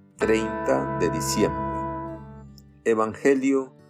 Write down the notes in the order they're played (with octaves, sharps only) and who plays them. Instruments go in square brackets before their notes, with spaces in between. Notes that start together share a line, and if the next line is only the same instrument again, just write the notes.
[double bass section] C#2 [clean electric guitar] A3 [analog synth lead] E4 [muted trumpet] B4